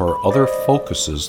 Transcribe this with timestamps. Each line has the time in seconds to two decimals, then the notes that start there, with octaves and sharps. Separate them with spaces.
0.08 B5
0.31 C5 D5 D#5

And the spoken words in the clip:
our other focuses